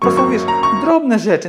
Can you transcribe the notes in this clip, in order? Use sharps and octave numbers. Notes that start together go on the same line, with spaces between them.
G#1 F#2 F#3 A#3 C#6
C#6
A#5
C#6